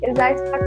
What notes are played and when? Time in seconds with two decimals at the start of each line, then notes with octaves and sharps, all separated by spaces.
0.08 F#4 C#5 G#5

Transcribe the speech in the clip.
is I start